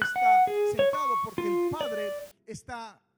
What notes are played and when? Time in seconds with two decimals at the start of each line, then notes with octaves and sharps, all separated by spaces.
0.02 F#6
0.16 F#5
0.47 G#4
0.79 C#5
0.93 C#6
1.38 F4
1.81 D5